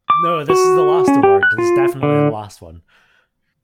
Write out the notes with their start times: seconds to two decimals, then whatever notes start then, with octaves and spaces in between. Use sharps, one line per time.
0.10 D6
0.50 F#4
1.08 C#4
1.23 G4
1.43 F#6
1.58 F4
2.03 D3